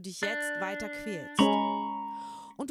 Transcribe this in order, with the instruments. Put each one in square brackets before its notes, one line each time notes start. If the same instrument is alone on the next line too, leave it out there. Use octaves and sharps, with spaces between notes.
[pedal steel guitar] D4
[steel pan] G#3 C#4 C#5 [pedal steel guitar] A#5 B5 C#6